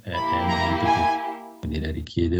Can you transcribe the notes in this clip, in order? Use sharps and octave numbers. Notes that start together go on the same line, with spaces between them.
A#3 E4 G4 B5
A#5
G#5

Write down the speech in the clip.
è, è un evento che dire, richiede